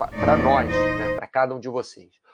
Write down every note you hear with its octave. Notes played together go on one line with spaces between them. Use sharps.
E2 A#2 A3 D#4 C#5 D5
D#4 C5 D#5